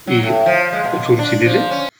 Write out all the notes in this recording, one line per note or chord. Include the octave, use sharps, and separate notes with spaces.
F#3
A2
F3
G#3
B2
D4
F3
C#4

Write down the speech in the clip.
e, otoriteleri.